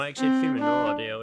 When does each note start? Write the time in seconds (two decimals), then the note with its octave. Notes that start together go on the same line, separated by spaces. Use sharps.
0.18 C4
0.59 D4